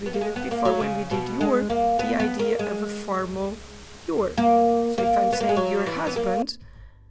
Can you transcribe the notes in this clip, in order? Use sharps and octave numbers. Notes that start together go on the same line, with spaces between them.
B3
A#3
G#3
B3
A#3
F#3
C#3
B2
G#3
A#3
B3
B3
A#3
G#3
A#3
A#3
B3
A#3
G#3
F#3
E3
B3
A#3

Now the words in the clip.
we did it before when we did your, the idea of a formal your. So if I'm saying your husband